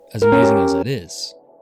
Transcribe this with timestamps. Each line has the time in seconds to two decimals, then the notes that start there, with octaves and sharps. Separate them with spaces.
0.22 A#4
0.32 C#4
0.43 G4